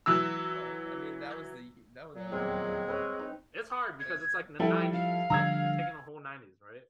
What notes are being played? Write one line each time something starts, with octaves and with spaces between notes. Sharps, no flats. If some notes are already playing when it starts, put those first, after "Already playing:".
E3 F#3 E6
A#2 F#3
D#1 E2 G#3 C4 G5
C4 B4 C#5
D#4
G#6
F3 G3 E4 A4 G5
F5
D3 F3 G3 A#5 E6 G#6